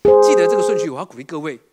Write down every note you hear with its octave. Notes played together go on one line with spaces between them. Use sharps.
G#4 C5